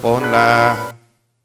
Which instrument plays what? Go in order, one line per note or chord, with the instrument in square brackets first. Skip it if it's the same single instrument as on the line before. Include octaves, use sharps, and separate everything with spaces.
[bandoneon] C#4 A#4 B4 [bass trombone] D4 [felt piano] G#4 F#6 [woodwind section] F#5 B5